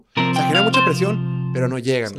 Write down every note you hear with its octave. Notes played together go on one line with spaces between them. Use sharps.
C3 F3 C4 A#4
G5
F5
C5